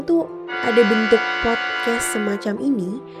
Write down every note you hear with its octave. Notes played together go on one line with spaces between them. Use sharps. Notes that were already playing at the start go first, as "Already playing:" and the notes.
B3 C#4 D4 F5 F#5 B5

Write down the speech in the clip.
tuh ada bentuk podcast semacam ini